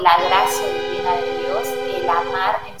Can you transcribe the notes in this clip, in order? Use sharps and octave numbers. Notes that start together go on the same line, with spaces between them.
C4 G#4 B4 G5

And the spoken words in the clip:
la gracia divina de Dios el amar en